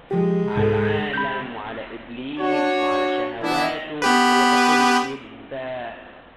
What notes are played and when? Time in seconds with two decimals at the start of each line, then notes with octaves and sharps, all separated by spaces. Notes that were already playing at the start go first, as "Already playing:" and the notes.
0.11 F3 G#3 G4
0.56 C2 G#2 A4
1.14 B5 G6
2.40 D4 F#4 C#5
3.42 E3 B3 D4 E4
4.02 B3 G4 B4